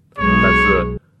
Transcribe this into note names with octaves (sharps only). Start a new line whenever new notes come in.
B1 G#3 C#5